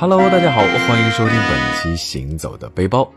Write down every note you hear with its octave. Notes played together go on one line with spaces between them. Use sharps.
C2 G3 C4 F5 G5 C6
F2 A#3
D#1 B3 D#5